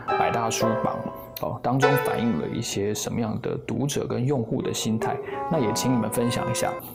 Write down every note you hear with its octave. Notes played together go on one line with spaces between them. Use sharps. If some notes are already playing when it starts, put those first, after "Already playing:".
G4 D#5 G5 G#5 E6
C5 C#5 E5 B5
A4 B4 F#5
F#4 A#4
G4 G#4
C#4
F#2 B3
C5
F4 B5 D#6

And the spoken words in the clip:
百大书榜。哦，当中反映了一些什么样的读者跟用户的心态？那也请你们分享一下，